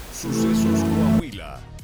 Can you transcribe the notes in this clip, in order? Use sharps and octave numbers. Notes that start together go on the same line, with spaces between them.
C3 E3 A3
F#2 E3 A3 A4